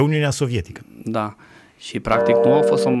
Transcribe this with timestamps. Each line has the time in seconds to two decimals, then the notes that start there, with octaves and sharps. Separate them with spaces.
2.12 G2 A#2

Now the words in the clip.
Uniunea Sovietică. da. Și practic nu a fost o